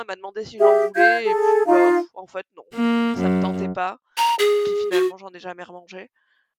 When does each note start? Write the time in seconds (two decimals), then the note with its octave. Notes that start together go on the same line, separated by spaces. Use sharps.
0.59 G4 G#4 E5
0.95 F4 F5 G6 G#6
1.24 G#4 A4
1.66 D#4 F4 F5
2.74 A#3
3.18 F#2
4.17 A#5
4.39 G#4
4.92 F#4